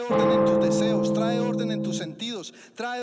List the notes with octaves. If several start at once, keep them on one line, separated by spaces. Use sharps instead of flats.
D2 E3 G#3 A4 C5 G#5